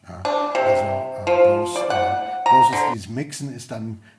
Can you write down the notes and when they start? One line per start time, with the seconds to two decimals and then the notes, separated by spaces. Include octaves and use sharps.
0.25 D4
0.55 C3
1.27 F3
1.76 D5
1.90 F#5
2.46 A#5
2.73 D3